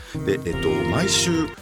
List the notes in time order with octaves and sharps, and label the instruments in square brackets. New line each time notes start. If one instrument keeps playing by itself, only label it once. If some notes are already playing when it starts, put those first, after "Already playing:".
[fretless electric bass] C3 D#3
[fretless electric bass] G1 E2 C3 [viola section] F4 A#4 A#5